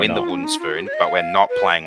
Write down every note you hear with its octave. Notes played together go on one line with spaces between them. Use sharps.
F4
C#4
D#4
F4
F#4
G#4
F#4
C#5
D#5
F5
B4